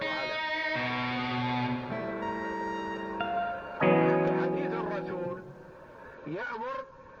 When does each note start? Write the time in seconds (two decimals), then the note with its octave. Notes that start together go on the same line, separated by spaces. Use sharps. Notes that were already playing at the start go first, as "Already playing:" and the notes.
0.02 D#4
0.75 B2
1.90 G3 A3 E4 E5
2.22 A#5
3.21 F5
3.80 E3 F#3 B3 C#4 D#5 G#5